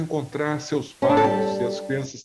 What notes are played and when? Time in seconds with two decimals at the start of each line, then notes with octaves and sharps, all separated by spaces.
1.02 C#4
1.10 D4
1.17 A4
1.24 G3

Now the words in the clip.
encontrar seus pais e as crianças